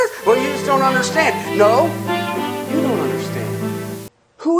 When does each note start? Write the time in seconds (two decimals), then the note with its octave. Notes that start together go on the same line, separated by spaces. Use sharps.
0.21 G2 E3 G3 A4 C5
0.83 G4 B4
1.13 F4 A4
1.44 A2 G3 E4 G4
2.06 D4 F4
2.37 B3 D4
2.67 A2 E3 G3 A3 C4
3.60 A3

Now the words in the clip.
is? Well, you just don't understand. No, you don't understand. Who